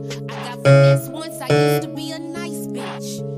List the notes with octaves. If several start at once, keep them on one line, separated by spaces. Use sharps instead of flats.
C#3
D3